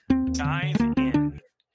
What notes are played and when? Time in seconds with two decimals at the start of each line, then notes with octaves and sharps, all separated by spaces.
0.10 D#2 C4
0.27 D#2
0.44 D3
0.62 D3
0.75 G#3
0.79 D2 A#3
0.97 D2 C4
1.14 D3 D4